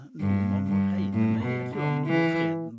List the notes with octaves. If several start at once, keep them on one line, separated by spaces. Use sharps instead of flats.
G2
G2
A2
B2
D3
E3